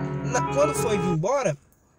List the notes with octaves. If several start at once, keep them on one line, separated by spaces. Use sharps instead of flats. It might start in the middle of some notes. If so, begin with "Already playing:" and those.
Already playing: D2 C#3 F#3
E4
G#4
A4
F#2 C#3 F#3 G#4